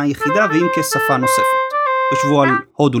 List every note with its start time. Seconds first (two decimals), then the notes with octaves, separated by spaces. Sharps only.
0.21 A4
0.29 C5
0.40 G4
0.50 A4
0.61 C5
0.92 A4
1.23 C5
1.73 D5
1.86 C5
2.44 E4
2.49 G4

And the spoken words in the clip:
היחידה ואם כשפה נוספת. חשבו על הודו